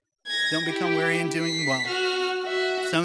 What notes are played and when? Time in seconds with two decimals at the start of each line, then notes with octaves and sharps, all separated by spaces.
0.27 G#6 A#6
0.66 E4 G4
1.38 B6 C7
1.87 F#4 F6
2.45 F#4 E5